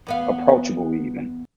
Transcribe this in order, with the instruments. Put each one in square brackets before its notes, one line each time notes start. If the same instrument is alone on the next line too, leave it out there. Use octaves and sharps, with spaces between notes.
[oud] E2 B3 F5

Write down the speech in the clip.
approachable even.